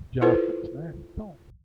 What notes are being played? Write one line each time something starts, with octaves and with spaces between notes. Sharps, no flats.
E4 F4 A4 B4 C5